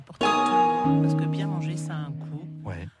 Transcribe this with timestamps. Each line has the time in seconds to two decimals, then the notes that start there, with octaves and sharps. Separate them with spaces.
0.21 B3 D#4 A#4 C#5 G#5 D#6
0.84 D#3 C#4 D#4